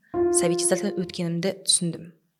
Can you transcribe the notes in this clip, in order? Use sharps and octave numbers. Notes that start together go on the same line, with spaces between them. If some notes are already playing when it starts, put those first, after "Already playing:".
F4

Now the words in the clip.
советизациядан өткенімді түсіндім.